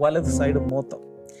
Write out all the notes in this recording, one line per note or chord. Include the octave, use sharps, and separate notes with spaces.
E2 C3 C4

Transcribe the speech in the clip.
വലത് സൈഡ് മൊത്തം.